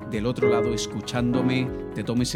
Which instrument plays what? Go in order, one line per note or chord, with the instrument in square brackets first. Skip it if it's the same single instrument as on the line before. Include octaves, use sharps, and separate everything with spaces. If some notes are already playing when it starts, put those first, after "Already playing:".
Already playing: [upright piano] A2 G#3 D#4
[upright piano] A2 G#3 D#4 [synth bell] G#4
[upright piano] F#3 C#4 E4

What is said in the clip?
del otro lado escuchándome, te tomes